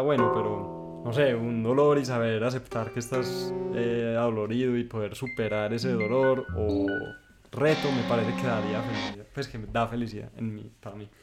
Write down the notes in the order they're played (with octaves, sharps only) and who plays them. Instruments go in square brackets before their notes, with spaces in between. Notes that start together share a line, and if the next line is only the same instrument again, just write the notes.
[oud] E2 [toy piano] F#4 G4 C5
[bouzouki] G4
[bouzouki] C3 [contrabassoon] F#3
[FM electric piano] C7
F#3
C7
F#6
F2
D4
F#6
[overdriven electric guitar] F#3 G5 [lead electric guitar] C4 C#4
[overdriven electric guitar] G#2 A#4